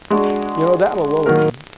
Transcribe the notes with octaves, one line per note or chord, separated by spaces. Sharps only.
G#3 D4 F#4
D#3 F#3 A#3 D#4 A#4